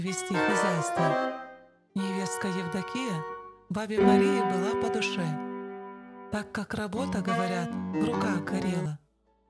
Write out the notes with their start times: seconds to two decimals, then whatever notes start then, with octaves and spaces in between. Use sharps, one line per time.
0.08 F#4 C#6
0.34 D#4 F#4 A#4 C5 F#5 A5
0.49 F#4 A#4 B4 D5 D#5
0.76 F4
0.96 C4 E4 G4 C#5 D#5 G5
1.09 C4 C5 D#5
1.97 F#4 A#4 F#5
3.97 G3 B3
6.95 F#2
7.27 A#3
7.70 F#2
7.93 D#3
8.11 G2
8.45 F2
8.61 F#3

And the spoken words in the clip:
вести хозяйство. Невестка Евдокия бабе Марии была по душе, так как работа, говорят, в руках горела–